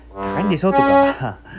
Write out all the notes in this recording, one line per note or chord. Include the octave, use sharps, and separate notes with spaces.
G2
C#4